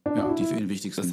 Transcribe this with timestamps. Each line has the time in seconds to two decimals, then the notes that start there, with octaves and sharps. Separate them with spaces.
0.06 D4
0.18 D4
0.24 F#4
0.29 E4
0.41 E4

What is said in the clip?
Ja, die für ihn wichtig sind.